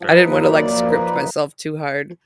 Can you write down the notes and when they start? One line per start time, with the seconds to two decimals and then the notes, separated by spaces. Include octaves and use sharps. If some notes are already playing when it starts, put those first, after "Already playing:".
Already playing: F3
0.10 D#4 B4
0.29 F#2
0.39 B4
0.48 A#3 D5
0.67 F3
0.86 D#4 B4
1.05 F#2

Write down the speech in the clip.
I didn't want to like script myself too hard.